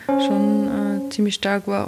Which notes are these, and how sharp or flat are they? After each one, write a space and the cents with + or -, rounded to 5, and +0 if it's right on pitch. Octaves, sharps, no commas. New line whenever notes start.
C#4 +0 C5 +20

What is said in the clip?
schon äh, ziemlich stark war.